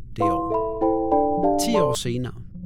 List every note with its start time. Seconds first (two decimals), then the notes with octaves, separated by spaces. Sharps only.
0.20 E4 B4 F5 C6
0.50 A4 E5 B5
0.81 E4 A4 C5 G5 B5
1.12 D4 A4 D5 G5 B5
1.43 D4 G4 D5 F5 A5
1.74 A4 D5 A5 C6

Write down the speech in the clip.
det år. 10 år senere,